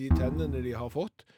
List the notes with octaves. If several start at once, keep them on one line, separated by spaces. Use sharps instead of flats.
E2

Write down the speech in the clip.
de tennene de har fått.